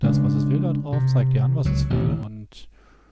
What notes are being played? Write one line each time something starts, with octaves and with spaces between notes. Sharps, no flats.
C#3 G#3 A3 D4
C3
C#2 F#3
D#1 A1